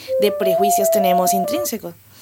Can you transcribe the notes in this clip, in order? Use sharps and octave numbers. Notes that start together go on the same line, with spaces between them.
C5
D5
E5
F5
E5
F5
F5
D5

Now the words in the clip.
de prejuicios tenemos intrínsecos?